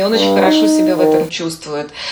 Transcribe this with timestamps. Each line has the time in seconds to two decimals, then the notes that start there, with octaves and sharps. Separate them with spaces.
0.14 G2
0.44 D#4
0.96 D#3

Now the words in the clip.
и он очень хорошо себя в этом чувствует,